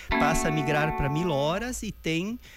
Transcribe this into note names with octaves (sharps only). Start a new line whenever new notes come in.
A3 A#3 C#4 F#4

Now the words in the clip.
passa a migrar para mil horas e tem